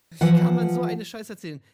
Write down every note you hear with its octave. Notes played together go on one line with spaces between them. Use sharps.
E3 F3 F#5